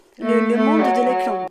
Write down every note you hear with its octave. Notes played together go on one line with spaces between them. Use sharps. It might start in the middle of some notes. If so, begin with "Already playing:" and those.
A3
A3
F#3
F#3